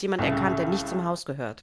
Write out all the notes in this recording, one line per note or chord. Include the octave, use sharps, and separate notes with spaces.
C2 A2 C#3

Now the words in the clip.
jemand erkannt, der nicht zum Haus gehört.